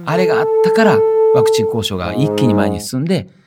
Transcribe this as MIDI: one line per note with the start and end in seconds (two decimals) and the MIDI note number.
0.12 1.90 69
2.02 2.81 44